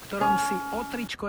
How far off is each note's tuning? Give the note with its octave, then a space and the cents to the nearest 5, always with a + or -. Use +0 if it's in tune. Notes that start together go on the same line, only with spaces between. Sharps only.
C#4 +25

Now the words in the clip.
ktorom si o tričko